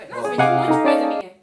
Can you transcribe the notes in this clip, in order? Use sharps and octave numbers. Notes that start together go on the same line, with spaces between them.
G#4
C3 D#5 F5 F#5 G#5 D6
D#4 A4 A#5
C#4 D5 A5